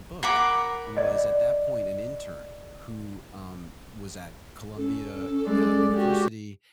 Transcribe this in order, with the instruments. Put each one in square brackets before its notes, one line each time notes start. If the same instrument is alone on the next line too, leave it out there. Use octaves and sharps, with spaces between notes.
[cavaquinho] A#4 F#5 B5 D6
[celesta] D5 D#5
[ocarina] C#4 [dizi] A4
[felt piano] G#3 [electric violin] D5
[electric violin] F#4 G4